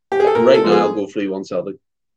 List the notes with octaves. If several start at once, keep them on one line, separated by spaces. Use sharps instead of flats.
G4
G#4
A4
A#2 A#4
A4
F3 G#3 B3
G#4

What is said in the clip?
Right now, I'll go three one Celtic.